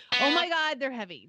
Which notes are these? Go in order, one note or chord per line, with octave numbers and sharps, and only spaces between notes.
B3